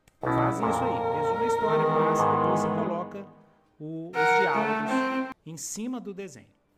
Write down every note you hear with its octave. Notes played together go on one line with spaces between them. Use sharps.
B1 B2 C#4 E4
F2 A#2 A#4
D#3 E3 G#3 B3
G#2
A#4 F#5
A3
C4